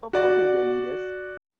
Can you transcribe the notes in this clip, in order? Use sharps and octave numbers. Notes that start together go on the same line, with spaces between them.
F#4 D5